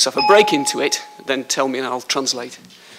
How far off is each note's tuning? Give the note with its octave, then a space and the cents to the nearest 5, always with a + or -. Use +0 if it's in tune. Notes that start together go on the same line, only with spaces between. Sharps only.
G#5 +20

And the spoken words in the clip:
So if I break into it, then tell me and I'll translate.